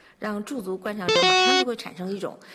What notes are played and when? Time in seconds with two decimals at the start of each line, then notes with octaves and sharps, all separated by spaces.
1.09 A4
1.16 C5
1.23 F#4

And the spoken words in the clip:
让驻足观赏者马上就会产生一种